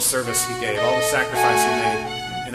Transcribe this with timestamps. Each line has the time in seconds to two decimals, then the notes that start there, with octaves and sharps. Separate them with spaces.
0.24 F#4
0.75 A4 D#5
1.32 A3 F#4 G#5
2.07 F#5